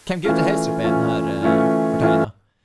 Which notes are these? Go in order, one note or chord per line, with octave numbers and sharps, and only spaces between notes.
E3 A3 C#4 F4
E3 A3 C#4 F4
E3 A3 C#4 F4
E3 A3 C#4 F4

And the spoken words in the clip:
Hvem Gaute Helstrup er i denne uh, fortellinga?